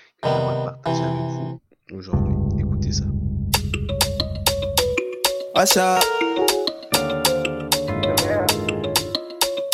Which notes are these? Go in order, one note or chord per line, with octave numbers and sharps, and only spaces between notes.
C3 D#3 G3 B3
C3 E3
F1 C#2 G2
A#4
F#4 G#4
D#2 D3 D5 F5
F#1 G#2 D#3 G#3 E4 F4 B4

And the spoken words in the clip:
que j'aimerais partager avec vous aujourd'hui. Écoutez ça. Up?